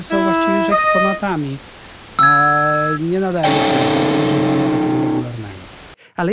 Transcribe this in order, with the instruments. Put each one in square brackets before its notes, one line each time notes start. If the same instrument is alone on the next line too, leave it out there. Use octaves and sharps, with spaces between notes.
[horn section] E4
D#5
[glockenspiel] E6 G#6
[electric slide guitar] C#4 D#4 A4 C#5 G5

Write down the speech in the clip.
są właściwie już eksponatami, a nie nadają się już do używania takiego regularnego. Ale